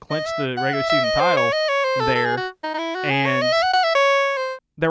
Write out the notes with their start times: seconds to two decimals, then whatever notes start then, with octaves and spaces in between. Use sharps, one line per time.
0.10 D#5
0.26 E5
0.57 F#5
0.74 E5
0.90 E5
1.04 D#5
1.20 C5
1.37 C#5
1.53 D#5
1.69 C#5
1.84 C5
2.00 A4
2.15 A4
2.25 G#4
2.37 F#4
2.63 D#4
2.74 D#4
2.78 E4
2.95 F#4
3.10 G#4
3.26 C#5
3.42 D#5
3.52 E5
3.63 F#5
3.73 F#5
3.84 E5
3.95 C#5
4.37 C5